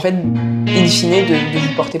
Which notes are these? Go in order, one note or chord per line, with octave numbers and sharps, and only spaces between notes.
A#2
G#3
A#3
B3
C#4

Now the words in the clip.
fait, in fine, de, de vous porter